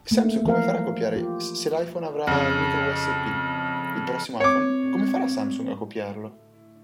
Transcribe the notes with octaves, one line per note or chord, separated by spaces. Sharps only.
A3 A#3
E3 F3 A#4 F5
F4 G4
F2 C#3
C4 C#5 D6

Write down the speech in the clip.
Samsung come farà a copiare se l'iPhone avrà il micro USB? il prossimo iPhone, come farà Samsung a copiarlo?